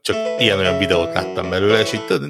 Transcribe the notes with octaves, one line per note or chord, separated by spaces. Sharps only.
A3 A4
B4
C#2 B4
C#5
C#3 E5
E3
F#2
F#2
E3 C#5
B4
A3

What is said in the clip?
Csak ilyen-olyan videót láttam belőle, és így